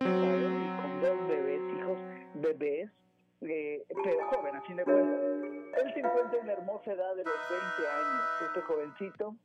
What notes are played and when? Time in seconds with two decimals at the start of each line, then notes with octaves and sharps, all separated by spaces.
0.01 F#3 C4
3.95 F4 G4 A5
4.19 D#5 G#5 D#6
4.86 D4 F#4 G#4 A#4 C#5 E5
5.43 G#4
5.73 D#5 E5
6.04 F4 B4 E5 F5
7.26 D#4 B4 E5